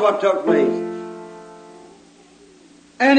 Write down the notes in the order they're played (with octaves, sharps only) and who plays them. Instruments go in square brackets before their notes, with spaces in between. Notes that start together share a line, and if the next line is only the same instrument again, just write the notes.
[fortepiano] F3 A3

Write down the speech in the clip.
what took place. And